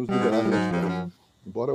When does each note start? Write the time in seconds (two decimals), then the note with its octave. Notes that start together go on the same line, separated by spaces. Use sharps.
0.09 B2 G3
0.20 G#2
0.30 A2
0.45 G#2 G3
0.57 F#3
0.71 F2 F3
0.82 G2
0.85 F#2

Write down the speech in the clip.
os liberais radicais. Embora